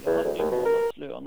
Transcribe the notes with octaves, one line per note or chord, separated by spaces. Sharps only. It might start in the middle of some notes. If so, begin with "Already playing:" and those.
E2
D2
D#2
B2
A#4